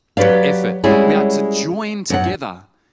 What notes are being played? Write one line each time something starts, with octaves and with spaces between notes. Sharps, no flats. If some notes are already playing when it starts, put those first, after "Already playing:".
F#3 G4 B4 D5 F5
G3 G#3 C#4 E4 F#4 G#4
F#2 F#5